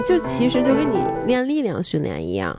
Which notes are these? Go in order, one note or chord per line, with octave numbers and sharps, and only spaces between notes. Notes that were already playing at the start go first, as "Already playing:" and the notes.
Already playing: B4
A3
C3
E3
C3 D5
A3 B4
A4
C3 A4
G4
E3
A4
B4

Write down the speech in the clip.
就其实就跟你练力量训练一样。